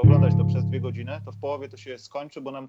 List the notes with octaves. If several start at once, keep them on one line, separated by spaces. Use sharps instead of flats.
G#2 C#3 F3